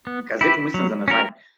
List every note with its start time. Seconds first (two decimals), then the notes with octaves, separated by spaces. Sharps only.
0.07 B3
0.41 E4 G4 B4
0.74 F#3
1.08 C#4 F#4 A#4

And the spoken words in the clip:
kaj zdaj pomislim za nazaj.